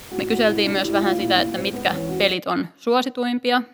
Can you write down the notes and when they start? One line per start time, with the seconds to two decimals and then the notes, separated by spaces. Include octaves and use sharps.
0.12 A2 F#4
0.30 A2 F#4
0.48 C3 E4
0.66 C3 D4
0.84 A2 E4
0.95 E4
1.01 A2 F4
1.19 A#2 E4
1.38 A#2
1.55 G#2 C4
1.73 G#2 B3
1.91 E2 C#4
2.09 F#4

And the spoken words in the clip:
Me kyseltiin myös vähän sitä, että mitkä pelit on suosituimpia.